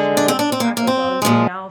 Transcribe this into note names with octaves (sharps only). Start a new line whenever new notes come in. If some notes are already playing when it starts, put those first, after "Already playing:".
Already playing: D3 G#3
D4
C4
D4
C4
A#3
A#3
C4
A#2 F3 G#3